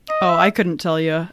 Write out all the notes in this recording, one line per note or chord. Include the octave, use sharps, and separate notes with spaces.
D#5
E5